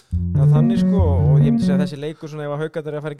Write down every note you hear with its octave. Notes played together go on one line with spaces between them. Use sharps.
F2
D3
A#3
F#3
F2
D3
A#3
F#3